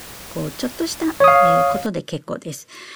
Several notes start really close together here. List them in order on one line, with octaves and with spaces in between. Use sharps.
C#5 D#6 F5